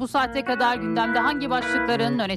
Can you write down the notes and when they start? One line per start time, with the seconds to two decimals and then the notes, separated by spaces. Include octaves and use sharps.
0.17 A#3
0.47 C#4 F#4
0.75 E3
1.04 A#3 E4 B4
1.32 E3
1.61 A#3 E4 B4
1.90 C#3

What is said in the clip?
Bu saate kadar gündemde hangi başlıkların öne